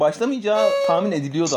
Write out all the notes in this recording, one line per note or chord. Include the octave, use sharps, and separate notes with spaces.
C#5